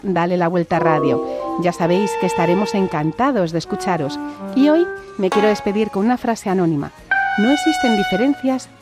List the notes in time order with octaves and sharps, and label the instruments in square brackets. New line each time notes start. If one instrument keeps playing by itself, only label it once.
[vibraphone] F4 B4 D#5 B5 D#6
C#6
C4 E4 F#4 A#4 E5
G5
C5 D5
E4 G5 C6
[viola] A#4 A5
[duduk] F#4
D4
G3
G4
[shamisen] C#4
[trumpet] F#5 [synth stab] G5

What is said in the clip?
dale la vuelta radio. Ya sabéis que estaremos encantados de escucharos. Y hoy me quiero despedir con una frase anónima. No existen diferencias